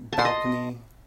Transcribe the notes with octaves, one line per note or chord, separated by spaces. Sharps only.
A5
C6
D#5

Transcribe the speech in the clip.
balcony